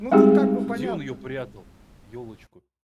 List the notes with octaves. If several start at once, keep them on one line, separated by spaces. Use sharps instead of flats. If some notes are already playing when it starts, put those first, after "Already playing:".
G3 G#3 C4 D#4 G4 G#4